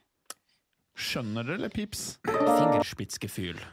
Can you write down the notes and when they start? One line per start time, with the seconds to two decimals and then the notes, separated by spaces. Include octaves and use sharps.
2.28 A4
2.34 D#5
2.40 D4
2.47 A#3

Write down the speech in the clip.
Skjønner dere, eller pips? Fingerspitzgefühl.